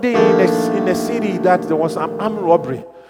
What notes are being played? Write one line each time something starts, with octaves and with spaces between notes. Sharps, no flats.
A#1 D#2 A3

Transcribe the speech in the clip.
day in a, in a city that there was an armed robbery.